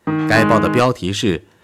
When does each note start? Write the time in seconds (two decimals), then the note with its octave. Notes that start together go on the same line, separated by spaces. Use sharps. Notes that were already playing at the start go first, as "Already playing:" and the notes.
0.07 D#3
0.35 G#3